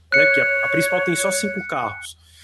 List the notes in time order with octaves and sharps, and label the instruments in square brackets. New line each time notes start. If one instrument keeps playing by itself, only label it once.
[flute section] C#5 [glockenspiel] F#6 C#7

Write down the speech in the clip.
né? Que a, a principal tem só cinco carros.